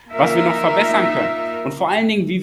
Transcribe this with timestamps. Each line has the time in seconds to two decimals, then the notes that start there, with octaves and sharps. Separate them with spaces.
0.12 A#3 D#4 F4 A#4 E5